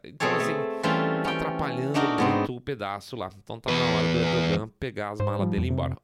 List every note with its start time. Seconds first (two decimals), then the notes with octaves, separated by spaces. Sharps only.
0.20 B2 C4 G#4 A4 C#5
0.40 A3
0.83 E3 G3 A3 C4 C#4 F4
1.25 C#4 G5
1.94 A3 D4 D#4 F#4 A#4
2.18 G#2 B3 C4
3.68 E2 B4
5.20 G#2 C5
5.39 F3 G3
5.58 F2
5.70 C3